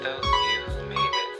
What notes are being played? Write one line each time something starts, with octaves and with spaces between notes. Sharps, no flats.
C#6
B5
C#6
B5